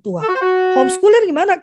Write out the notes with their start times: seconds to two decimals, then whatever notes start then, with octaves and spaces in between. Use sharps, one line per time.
0.21 A4
0.28 F#4
0.35 C5
0.41 F#4